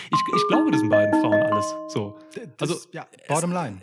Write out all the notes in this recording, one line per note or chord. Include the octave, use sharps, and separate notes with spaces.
C6
G#4
D#4
D#4
D#5
D#4
D#5
C6